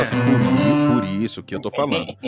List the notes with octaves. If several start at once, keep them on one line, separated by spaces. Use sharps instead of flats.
B2
B2
C3
D3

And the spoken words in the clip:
assim, por, i- por isso que eu tô falando.